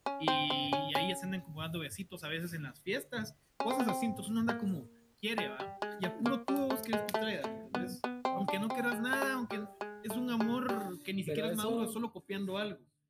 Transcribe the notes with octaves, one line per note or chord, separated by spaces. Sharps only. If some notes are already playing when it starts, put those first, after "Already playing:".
C#4
C4
C4
C#4
C#4
C#4
C4
B3
C4
A#3
G#3
G3
G#3
A3
A#3
G3
A3
G#3
A3
A3
B3
B3
C4
D4
C4
G#3
A3
G#3
G3
G#3
A3
G#3
G3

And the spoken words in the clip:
y, y ahí ya se andan como dando besitos a veces en las fiestas, cosas así. Entonces uno anda como, quiere, ¿va? Y a puro tú vos querés tu traida, ¿me entendés? Aunque no quieras nada, aunque es un amor que ni Pero siquiera es maduro, solo copiando algo.